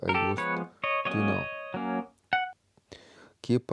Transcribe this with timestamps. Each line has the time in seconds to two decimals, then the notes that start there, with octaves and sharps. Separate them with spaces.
0.09 A#4
0.14 G4 A4
0.37 F3 G#3 B3 B4 C#5
0.84 C#5 D#5
1.05 F#3 A#3 C#4 C#5 D#5
1.74 F#3 A#3 C#4
2.33 F#5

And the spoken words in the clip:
I used to know. Keep